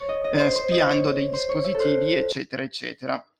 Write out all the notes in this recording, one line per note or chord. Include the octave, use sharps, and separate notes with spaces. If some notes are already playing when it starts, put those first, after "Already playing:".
Already playing: C#5
D#5
D#5
C5
C5
D#5
C#5
C5
C#5
E5
A4
C5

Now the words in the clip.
eh, spiando dei dispositivi, eccetera, eccetera.